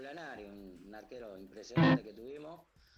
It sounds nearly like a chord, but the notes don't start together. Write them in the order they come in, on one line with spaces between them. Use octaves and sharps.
E3 D#3 C4